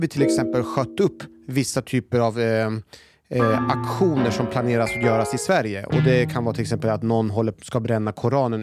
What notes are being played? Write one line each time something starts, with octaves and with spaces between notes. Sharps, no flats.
A#3 E4 G4 A#4 C5 D#5
C4 D6 E6 G#6
E2 A#2 A5
D2 G2 F#4 C#5 E5
C7 D7
G#4 A#4 C5 F5
F#2 D#3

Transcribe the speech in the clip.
vi till exempel sköt upp vissa typer av eh, eh, aktioner som planeras att göras i Sverige. Och Det kan vara till exempel att någon håller, ska bränna Koranen